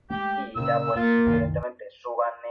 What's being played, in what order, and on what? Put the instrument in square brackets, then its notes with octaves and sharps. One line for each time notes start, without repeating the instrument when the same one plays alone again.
[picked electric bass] G#3 A3 [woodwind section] G4
[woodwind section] D#2 E6 [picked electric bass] A#2 C#3
[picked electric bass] A2 [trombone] A#3 [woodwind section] F4
[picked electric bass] C2 F#2 D#3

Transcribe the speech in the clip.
Y ya, pues, evidentemente, Suban